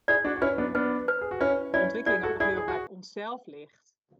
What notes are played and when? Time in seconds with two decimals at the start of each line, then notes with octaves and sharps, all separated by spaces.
0.08 E4 G#4 D5
0.25 D4 F#4
0.36 F#4
0.41 C#4 E4 B4
0.58 B3 D4
0.75 B3 D4 B4
1.08 B4
1.21 G#4
1.31 F#4
1.41 C#4 E4 B4
1.74 C#4 E4 D5
2.06 E4 G#4 D5
2.23 F#4 A4
2.40 E4 G#4 D5
2.57 G#4
2.68 F#4